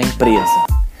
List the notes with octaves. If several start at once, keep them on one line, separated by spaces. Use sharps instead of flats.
A5
A#5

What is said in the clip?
empresa.